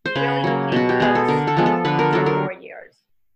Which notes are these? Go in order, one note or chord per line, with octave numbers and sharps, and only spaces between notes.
C5
C#3 B4
F#3 A#3
B2 F#4
G4
G#3 B3 G#4
A4
D3 A#4
A4
F3 G#3 B3
A4
D3 B4
A#4
F#3 B3 A4
A#4